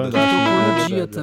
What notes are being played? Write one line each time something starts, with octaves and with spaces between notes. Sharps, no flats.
C#4
E4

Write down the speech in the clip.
banda, Que acho, tocou né? no É dia verdade, é.